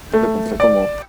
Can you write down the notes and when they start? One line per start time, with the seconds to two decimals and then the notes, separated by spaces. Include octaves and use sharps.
0.13 A3
0.60 D5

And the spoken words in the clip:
a comprar como